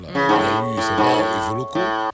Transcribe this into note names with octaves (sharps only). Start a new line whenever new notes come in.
C#3
G#2
A2
A2
G#2
A2
A2